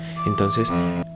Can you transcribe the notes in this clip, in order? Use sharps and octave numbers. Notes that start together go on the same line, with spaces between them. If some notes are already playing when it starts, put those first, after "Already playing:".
D6
F2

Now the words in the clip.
Entonces,